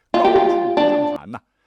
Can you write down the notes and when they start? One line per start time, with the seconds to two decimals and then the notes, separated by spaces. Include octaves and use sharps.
0.14 F4
0.25 G4
0.36 F4
0.77 D4